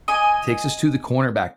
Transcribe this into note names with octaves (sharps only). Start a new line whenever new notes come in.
D#5 G#5